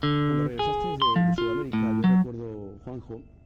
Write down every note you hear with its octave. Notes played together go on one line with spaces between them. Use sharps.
D3
G#4
C6
F3
F4
A2
F#3